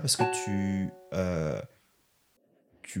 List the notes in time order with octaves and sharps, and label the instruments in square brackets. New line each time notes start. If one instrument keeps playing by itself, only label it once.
[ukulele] F#4 C#5 A5